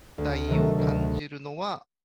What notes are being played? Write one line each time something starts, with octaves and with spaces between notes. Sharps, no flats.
D2
C3 D#3 F#3 A3
D2